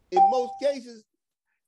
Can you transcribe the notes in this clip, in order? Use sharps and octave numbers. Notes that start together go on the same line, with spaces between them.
G5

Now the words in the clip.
In most cases,